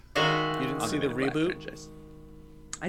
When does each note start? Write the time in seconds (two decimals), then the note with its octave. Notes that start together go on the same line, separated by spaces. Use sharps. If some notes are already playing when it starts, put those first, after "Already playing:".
0.15 D#3 G#3 F#4 E5 F5